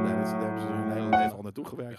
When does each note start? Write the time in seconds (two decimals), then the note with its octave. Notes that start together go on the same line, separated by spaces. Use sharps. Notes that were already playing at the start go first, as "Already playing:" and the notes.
Already playing: A2 F#3
1.13 F#5